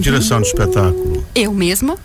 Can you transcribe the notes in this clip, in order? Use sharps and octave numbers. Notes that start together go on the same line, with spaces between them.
A3
G#4
B4
F4
F#4